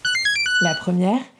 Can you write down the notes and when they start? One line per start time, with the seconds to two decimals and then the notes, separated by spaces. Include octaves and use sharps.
0.05 F#6
0.15 C7
0.25 G#6
0.36 D7
0.46 F#6